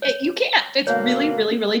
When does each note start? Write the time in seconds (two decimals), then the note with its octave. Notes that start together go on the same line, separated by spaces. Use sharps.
0.02 C#5
0.87 B2 D3 A#3 C#5 F5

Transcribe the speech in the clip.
it, you can't. It's really, really, really